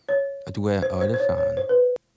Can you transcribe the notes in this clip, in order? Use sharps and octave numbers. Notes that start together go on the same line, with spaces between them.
C#5
C5
C5
C5
C#5
C#5
C5
B4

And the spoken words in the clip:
og du er oldefaren.